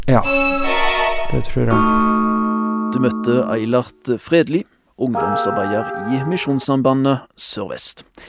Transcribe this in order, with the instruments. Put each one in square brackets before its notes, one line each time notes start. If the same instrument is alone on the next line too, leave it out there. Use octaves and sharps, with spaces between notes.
[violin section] C#4 E6
F#4 A#4 D#5 E5 A5 C#6
[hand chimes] A3 D#4 F#4 C#6 D#6 F6
[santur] A#3 G#4 E6 [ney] G4 [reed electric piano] F5